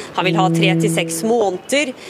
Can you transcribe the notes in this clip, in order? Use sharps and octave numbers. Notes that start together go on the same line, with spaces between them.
E3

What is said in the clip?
han vil ha tre til seks måneder